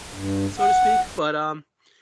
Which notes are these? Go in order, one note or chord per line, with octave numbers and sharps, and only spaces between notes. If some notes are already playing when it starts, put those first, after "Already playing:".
G2
F#5